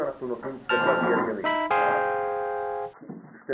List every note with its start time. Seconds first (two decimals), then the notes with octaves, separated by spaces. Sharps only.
0.69 C5 A5 F6
1.44 D#4 E5 B5
1.71 G#4 C5 F5 G5 G#5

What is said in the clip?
אנחנו נותנים צדקה ביד ימין. שתי